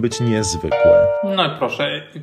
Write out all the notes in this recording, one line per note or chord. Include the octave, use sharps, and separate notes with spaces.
A4
A#4 D5 F5 F#5